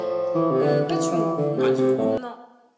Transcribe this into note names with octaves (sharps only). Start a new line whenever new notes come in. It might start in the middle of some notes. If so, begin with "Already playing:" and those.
Already playing: A2 F3
E3
C3
D3
E3
F3
E3
D3
C3
C3
A2